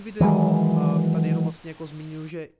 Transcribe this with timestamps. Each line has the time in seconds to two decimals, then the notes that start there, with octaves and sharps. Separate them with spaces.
0.20 D#3 E3 F#3 G#3